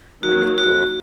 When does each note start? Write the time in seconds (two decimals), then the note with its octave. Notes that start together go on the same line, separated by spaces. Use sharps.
0.23 D#3 F#3 A#3 F#4
0.58 F#4